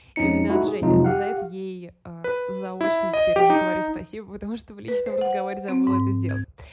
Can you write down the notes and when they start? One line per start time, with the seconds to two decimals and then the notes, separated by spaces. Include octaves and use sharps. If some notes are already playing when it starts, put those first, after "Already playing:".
0.16 F2 C#4 D#4 C#7
0.49 A3 D#4 E4 F#4
0.68 G#4
0.81 F2 C3 F#3 G#3 D#4 F4
1.04 G4 F5 F#5
2.24 B4
2.81 E4
3.13 D#5
3.36 G4
3.50 D#4
4.88 B4
5.06 C5
5.21 F#5
5.68 C4
5.87 G#2
6.29 G#6